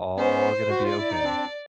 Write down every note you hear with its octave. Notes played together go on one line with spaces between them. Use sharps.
B3 C#4 C5
F#4
F4
D5
E4
D#4
C4 D4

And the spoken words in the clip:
all gonna be okay.